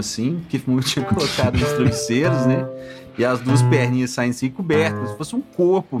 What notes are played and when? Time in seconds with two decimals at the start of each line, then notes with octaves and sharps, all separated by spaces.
0.99 G3
1.61 D3
2.24 C3
3.49 B2
4.73 G#2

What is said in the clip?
assim, que tinha colocado nos travesseiros, né? E as duas perninhas saindo assim cobertas, se fosse um corpo